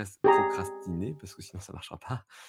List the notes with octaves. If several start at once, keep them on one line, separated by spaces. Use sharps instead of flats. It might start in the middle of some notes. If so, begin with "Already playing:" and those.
G4 G#4 A#5